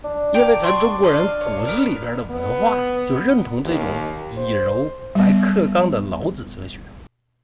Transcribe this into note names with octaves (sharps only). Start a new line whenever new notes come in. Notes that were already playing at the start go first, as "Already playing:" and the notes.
D4
G5 A#5 D6
D5 C6 C#6
D#5 F5
C#5
B3 A#4
B3
D#2
C5
G3 B3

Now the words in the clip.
因为咱中国人骨子里边的文化就认同这种以柔来克刚的老子哲学。